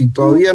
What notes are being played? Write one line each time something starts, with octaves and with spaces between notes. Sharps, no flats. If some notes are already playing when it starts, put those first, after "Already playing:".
D#4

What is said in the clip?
y todavía